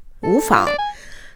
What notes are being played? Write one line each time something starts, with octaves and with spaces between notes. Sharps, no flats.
A4
F4
D5
G#5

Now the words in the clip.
无妨，